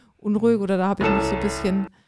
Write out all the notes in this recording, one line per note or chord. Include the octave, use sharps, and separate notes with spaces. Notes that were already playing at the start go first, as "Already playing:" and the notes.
C2 C#4 A4 E7